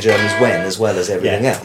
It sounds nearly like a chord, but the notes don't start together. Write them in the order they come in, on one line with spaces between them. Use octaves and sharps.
G4 C#4 A#3 E4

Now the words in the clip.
Germans when as well as everything Yeah, else.